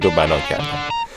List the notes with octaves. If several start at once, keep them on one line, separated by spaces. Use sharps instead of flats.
D4
C#4 F4
C#4
D3
D3
A#5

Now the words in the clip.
رو بنا کردند.